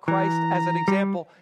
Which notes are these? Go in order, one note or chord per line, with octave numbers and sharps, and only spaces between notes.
E3 A#5
G3